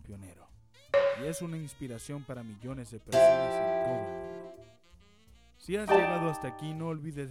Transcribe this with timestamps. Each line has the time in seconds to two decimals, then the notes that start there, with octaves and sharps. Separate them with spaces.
0.94 C#5
3.12 F3 E4 G4
5.87 D#4 G4 D5 A5